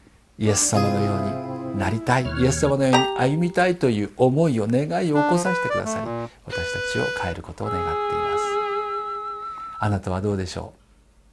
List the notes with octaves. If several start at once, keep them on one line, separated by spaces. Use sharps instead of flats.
D4 D5
G#2 C3 C4 E4 F4 G#4
D#2 B2 D#3 C#5 F6 F#6
G4 A#5
D4
F3
B4
D5
A3
A#2
B4
G#4 E6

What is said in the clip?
イエス様のようになりたいイエス様のように歩みたいという思いを願いを起こさせてくださり私たちを変えることを願っています。あなたはどうでしょ